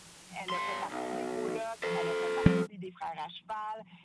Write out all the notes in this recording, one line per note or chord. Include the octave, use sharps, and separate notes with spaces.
G2 C6
B1
A4 C5
F3 G3 C4